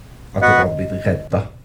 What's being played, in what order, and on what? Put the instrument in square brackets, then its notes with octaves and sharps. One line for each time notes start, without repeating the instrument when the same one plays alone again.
[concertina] B3 F#4 B4 F#5 [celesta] D#5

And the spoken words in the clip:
at dere hadde blitt redda.